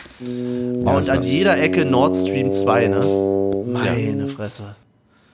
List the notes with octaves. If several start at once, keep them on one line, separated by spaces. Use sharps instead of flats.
B2
F#2
G2
B2
C#3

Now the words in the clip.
Ja, und an jeder Ecke Nord Stream 2, ne? Meine Fresse.